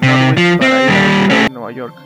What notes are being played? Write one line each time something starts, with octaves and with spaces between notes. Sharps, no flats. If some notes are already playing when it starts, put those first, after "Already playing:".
C3
F3
C4
D#2 G3
A3 C#4